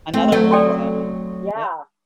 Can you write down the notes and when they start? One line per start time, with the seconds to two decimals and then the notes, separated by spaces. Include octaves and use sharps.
0.14 A3 C4
0.32 F#3 A3
0.51 A4 D5 G5 C6